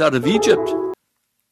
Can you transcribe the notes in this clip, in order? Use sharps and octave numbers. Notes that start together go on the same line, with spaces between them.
A4
G#4
F#4
E4